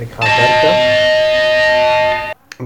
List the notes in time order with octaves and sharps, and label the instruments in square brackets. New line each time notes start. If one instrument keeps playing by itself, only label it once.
[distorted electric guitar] D#5 A5